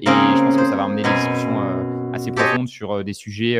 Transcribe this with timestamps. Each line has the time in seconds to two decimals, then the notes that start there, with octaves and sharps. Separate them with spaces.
0.06 C#3 A#3 C4 C#4 G#4
0.54 G#4 C5
1.04 F#2 B2 G#5
2.36 G4 A4 C5 C#5 D#5 G#5